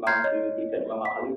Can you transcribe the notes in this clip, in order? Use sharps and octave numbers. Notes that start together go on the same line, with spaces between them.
A#5 C6 F6 G6 G#6 C7
C#5 D#5
B6